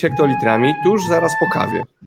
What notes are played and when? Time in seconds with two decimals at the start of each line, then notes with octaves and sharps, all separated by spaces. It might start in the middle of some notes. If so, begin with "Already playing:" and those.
0.09 G#5
0.97 A#5
1.01 A5